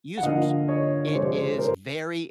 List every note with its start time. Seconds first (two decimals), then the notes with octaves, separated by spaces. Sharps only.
0.18 F#5
0.23 D3 F3 A#3 D#5 F5
0.68 C#5 D#5
1.07 C#5
1.13 C3 F3 G#3 C5 D5
1.58 A#4 C5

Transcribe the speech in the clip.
users. It is very